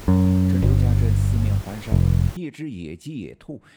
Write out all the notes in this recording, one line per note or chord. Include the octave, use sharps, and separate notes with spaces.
F#2
G1
F1